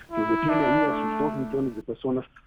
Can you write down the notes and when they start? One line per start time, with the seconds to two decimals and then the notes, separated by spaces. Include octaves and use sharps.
0.12 E4
0.49 D4
0.88 A3